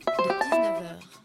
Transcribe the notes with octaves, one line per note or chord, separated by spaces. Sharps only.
E5
C5
G4
A5
E4